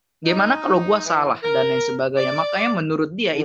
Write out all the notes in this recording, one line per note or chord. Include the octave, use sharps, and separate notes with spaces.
D#4
E3
A#4
D5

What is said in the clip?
gimana kalau gue salah dan lain sebagainya? Makanya menurut dia hmm.